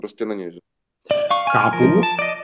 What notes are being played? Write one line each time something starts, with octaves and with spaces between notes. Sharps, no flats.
D5
F5 C#6
G#5 F6
F3 A#4
A5
D5 D#5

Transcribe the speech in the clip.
prostě není, že? Chápu, to...